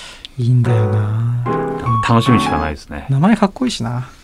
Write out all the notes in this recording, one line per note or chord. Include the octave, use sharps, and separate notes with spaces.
A2 F#3 B3
D2 C3 E3 G#3 C6
C#6
F2 D3 F#3 A3 C#6
G#5